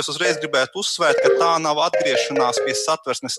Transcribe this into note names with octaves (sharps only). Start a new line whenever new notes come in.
A#4 D5
A#4
C5
G4 A#4
C5 D#5
A#4 D5
A#4 D5
G#4 C5